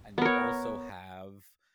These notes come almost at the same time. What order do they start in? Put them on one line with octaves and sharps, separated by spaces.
B3 A#4 C#5